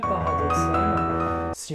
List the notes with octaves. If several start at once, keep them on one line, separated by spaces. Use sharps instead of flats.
E2 C#6
E2
C#6
E2
D#6
E3
E2 E6
E2
E6
E2
D#6
E2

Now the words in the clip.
paradoxale si